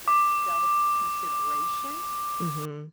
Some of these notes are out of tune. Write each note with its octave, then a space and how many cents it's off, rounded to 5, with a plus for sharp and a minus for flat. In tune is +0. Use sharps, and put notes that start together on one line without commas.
D6 +10